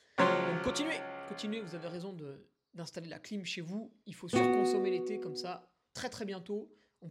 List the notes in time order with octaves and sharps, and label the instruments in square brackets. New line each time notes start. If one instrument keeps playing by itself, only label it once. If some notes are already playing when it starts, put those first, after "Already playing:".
[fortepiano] C#2 F3 F#3 C#5 C6
[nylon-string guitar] B3 F#4